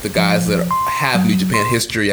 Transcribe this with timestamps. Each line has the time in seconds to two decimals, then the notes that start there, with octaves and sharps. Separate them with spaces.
0.17 F3
0.71 C6
1.15 F#3
1.54 C6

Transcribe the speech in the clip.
the guys that have New Japan history.